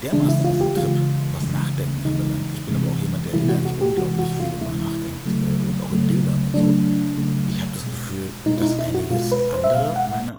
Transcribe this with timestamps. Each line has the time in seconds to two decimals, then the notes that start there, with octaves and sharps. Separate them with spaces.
0.12 C#3 E3 G#3 D4
0.28 E4
0.44 F4
0.61 G4
0.76 C#3 E3 G#3 F4
1.40 C#3 E3 G#3
2.05 C#3 E3 G#3 D#4
2.69 C3 E3 G#3
3.33 C3 E3 G#3 E4
3.49 F#4
3.65 F#4
3.81 G4
3.97 C3 E3 G#3 F#4
4.19 F#4
4.40 F4
4.61 C3 E3 G#3 E4
5.26 C#3 F#3 A3
5.90 C#3 F#3 A3
6.54 C#3 F#3 A3 D4
7.17 C#3 F#3 A3
7.82 B2 G#3
8.46 B2 G#3 D#4
8.58 E4
8.62 D#4
8.79 E4
8.94 F#4
9.10 B2 G#3 F4
9.32 B4
9.53 C5
9.64 E5
9.74 B2 G#3 F5
9.96 F#5